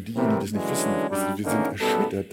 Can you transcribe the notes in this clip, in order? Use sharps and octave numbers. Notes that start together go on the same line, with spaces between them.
C2 A2 C3 E3 C4 A#4
D3 E3 F#3 G#3 C#4 D4
F#2 G3 D4
E2 D3 D#3 A#3 C#4 D#4
B1 F#2 G3 B3 A4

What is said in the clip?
diejenigen, die das nicht wissen, wir sind erschüttert,